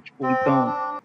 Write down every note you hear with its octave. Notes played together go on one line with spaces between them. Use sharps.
C4
D4
D4